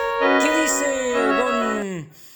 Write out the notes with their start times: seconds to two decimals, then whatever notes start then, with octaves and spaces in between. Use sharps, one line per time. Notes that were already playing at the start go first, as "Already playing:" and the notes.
Already playing: A#4 C#5
0.21 C#4 F#4 B4 D#5
0.68 C#4 F#4
1.13 C#4 F#4 C#5 E5
1.29 C#5 E5
1.45 C#5 E5
1.60 C#4 F#4 B4 D#5